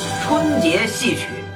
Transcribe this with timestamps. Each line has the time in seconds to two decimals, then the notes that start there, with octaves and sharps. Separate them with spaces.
0.09 G5
0.28 E5
0.47 E5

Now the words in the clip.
《春节戏曲》。